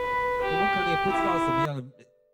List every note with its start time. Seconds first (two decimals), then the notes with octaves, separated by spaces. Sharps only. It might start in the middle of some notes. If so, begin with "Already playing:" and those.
Already playing: B4
0.41 G4
1.10 E4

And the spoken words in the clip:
我们可能也不知道什么样的